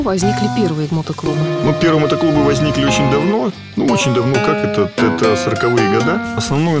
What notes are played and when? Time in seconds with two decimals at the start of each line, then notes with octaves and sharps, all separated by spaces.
0.22 B2
1.26 D3 D#3 F3 F4 D#5
2.34 C2 A#2 G#3
2.87 A3 C5 G#5
3.88 G3
4.01 C#4
4.34 G#3
4.98 E2
5.23 F3
5.56 F5
5.77 G4
6.00 A#3